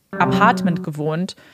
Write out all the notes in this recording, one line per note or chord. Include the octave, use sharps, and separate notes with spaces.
G3
C3
F#3